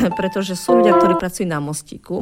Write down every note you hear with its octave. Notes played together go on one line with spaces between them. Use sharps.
A5
F3
E4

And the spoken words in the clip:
pretože sú ľudia, ktorí pracujú na mostíku.